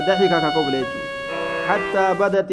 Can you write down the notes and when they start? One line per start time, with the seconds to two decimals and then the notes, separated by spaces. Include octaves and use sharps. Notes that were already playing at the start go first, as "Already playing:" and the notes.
Already playing: F#5
0.81 C#5
1.29 G2 E3
1.76 G4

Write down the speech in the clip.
ضحك كقبل حتى بدت